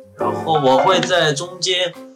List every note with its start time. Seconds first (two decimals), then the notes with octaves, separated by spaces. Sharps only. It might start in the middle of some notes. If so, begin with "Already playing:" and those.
0.20 G#2 F3 A3 F#4 D5 G#5
0.54 F#5 G#5 C#6 E6
0.78 C#4 C5 D5 F5 F#5 G#5
0.91 F3 A#3 B3 F#4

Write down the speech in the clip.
然后我会在中间，